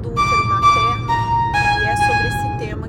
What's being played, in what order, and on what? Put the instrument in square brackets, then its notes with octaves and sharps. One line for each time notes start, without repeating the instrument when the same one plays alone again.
[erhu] D6
D6
A#5
G#5
G#5